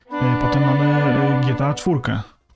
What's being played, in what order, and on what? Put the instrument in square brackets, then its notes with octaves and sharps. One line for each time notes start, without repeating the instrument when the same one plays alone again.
[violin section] B3 [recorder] D4 [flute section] D5 [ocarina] B5